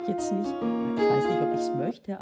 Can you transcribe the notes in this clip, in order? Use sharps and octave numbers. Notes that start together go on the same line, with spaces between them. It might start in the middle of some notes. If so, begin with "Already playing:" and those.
Already playing: F4
D#4
C#4
A#3
C#4
D#4 G#4
F4
D#4